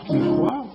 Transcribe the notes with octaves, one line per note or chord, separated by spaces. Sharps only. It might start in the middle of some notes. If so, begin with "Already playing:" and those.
C#3 F3 G#3 D#4
F4
D#4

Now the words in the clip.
il croit